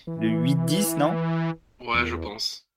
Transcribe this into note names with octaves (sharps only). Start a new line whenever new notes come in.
E3
E2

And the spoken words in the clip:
de 8-10, non? Ouais, je pense.